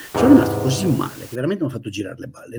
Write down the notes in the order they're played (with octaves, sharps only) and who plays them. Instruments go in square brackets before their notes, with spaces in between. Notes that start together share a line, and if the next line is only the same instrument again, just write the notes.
[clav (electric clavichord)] E2 G#2 C3